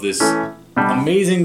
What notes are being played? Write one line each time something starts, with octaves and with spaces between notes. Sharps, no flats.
E3 A3 C#4 E4
B2 G3 D4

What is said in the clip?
this amazing